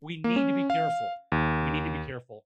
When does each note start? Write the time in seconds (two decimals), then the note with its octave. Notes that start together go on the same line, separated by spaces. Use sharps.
0.24 A#3
0.36 C#4
0.70 F5
1.32 D#2